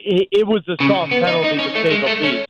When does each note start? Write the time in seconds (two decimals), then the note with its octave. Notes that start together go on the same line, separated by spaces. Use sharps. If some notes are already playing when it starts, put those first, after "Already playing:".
0.80 C#3
1.11 B3
1.27 D#4
1.44 D#4
1.59 C#4
1.75 A3
1.91 G#3
2.06 A3
2.23 C#4